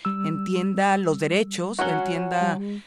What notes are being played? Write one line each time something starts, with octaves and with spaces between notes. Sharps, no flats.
G3 E6
F#3 C#4 F#4